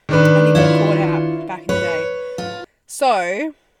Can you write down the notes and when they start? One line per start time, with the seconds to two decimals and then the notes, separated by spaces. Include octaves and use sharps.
0.09 D#3 D4 B4
0.55 E4 F4 C#5
1.69 B4 C#5
2.38 F4